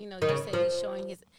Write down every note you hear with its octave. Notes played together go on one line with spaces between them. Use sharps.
D#3
C#3
F3